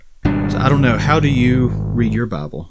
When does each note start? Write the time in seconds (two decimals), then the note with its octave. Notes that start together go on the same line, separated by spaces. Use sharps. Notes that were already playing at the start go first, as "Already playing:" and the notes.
0.25 G#1 B2 G3 D4